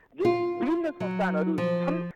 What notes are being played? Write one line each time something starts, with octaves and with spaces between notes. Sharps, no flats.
F4
F#3
F3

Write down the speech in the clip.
जुन विभिन्न संस्थानहरू छन्